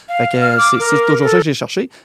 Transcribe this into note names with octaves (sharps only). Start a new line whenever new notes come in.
F5
F6
D6
A#4
A4